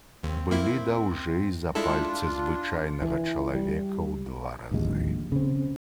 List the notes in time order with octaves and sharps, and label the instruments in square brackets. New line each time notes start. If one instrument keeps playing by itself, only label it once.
[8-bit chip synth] D#2 [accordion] C4
[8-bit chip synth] A#3 E4
[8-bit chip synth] G#3 E4 A4 [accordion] D4 F4
[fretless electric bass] E3
G3
D1 A#1 D#2 G#3
C#3 C4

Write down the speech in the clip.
былі даўжэй за пальцы звычайнага чалавека ў два разы.